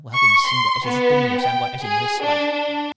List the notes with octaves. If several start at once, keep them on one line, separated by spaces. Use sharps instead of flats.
C#6
C6
B3
G5
G#4
D4
D4